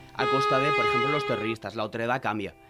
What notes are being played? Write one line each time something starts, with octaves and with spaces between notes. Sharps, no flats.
G#4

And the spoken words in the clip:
A costa de, por ejemplo, los terroristas, la otredad cambia.